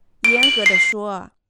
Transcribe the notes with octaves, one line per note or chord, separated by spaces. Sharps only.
D7
F#7
C7